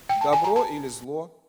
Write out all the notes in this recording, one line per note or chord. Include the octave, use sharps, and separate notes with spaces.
G5
A5
G#5
A#5
A5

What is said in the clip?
Добро или зло?